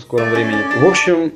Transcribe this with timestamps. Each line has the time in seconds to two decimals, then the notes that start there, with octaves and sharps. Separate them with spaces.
0.18 A3 D5
0.35 C#4
0.53 C#4
0.71 D4